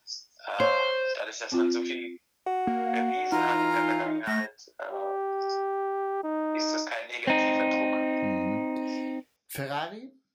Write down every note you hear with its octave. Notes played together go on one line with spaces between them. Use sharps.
C5 C#5
C4 F4
F#4
A#3
E3 D#4 F4 A#5
A3 A#6
G4
D#4
C4 D#4